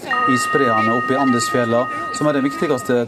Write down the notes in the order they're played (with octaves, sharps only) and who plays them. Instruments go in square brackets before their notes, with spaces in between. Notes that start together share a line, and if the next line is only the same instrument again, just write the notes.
[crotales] D#6 A#6 F7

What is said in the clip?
Isbreene oppe i Andesfjella, som er den viktigste